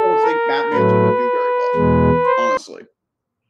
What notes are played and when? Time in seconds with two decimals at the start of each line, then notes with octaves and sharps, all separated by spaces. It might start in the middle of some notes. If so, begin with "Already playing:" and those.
Already playing: A4
0.23 A#4
0.73 A2 F#3 A3 B4
1.75 E2 B2 G#3
2.25 C5